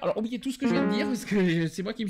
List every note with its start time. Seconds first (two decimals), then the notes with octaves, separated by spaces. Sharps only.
0.64 A#3
0.70 F3
0.76 C#4
0.82 G#3